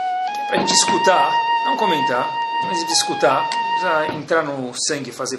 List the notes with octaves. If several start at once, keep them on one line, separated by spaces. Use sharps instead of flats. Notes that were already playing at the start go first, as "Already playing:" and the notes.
Already playing: F#5
G#5
A#5
A#5
A#5
G#5
A#5